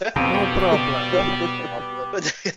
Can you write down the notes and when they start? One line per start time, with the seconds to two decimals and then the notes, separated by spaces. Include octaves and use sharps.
0.16 F2 B2 G3 B3 G4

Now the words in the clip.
No problem. jag